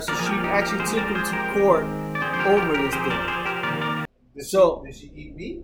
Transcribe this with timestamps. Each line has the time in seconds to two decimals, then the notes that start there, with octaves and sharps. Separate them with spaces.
0.08 F3 A#3 A#4 D5
0.19 G#4
0.26 G4 A#4
0.44 D#4 G4
0.62 G4 A#4
0.79 F3 G#3 C4 G#4 C5
0.97 A#4 D5
1.15 G#4 C5
1.33 G4 A#4
1.51 D#3 G#3 C4
2.15 D5
2.21 D3 F3 C4 G#4 C5
2.34 C5
2.39 G4 A#4
2.57 G4 A#4
2.74 G4 A#4
2.93 F3 C4 G#4 C5
3.05 C5
3.10 A#4 D5
3.28 G#4 C5
3.45 G4 A#4
3.63 D#3 A#3 A#4 D5
3.81 A#4 D5